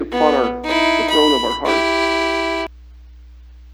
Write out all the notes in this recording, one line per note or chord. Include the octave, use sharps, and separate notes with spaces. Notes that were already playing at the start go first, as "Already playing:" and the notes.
B3
D#4 E4
B5
E4 G4